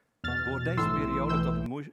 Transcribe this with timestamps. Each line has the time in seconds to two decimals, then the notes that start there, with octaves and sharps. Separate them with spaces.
0.24 E2 B2 F6 A6
0.77 B1 A2 E3 C6 E6
1.29 B1 A2 E3 E6 G6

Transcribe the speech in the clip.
behoort deze periode tot de